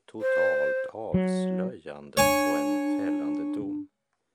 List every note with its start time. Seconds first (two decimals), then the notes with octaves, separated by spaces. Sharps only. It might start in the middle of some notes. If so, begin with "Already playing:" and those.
0.21 C5
1.14 F#3
2.17 D4 C#5 G#5 C#6